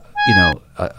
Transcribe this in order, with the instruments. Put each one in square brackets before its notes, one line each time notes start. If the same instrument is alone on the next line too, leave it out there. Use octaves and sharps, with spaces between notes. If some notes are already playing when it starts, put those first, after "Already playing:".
[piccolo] G#5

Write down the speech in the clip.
you know,